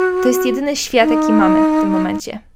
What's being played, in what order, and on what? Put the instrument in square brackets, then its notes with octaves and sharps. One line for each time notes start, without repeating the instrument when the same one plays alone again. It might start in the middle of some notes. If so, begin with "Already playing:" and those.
Already playing: [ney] F#4
D#4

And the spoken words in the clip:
to jest jedyny świat, jaki mamy w tym momencie.